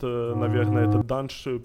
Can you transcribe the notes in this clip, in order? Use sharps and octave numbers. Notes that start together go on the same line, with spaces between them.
G#2